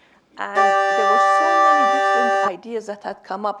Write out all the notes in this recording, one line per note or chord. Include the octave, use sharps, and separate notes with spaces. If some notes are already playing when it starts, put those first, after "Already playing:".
G4 D5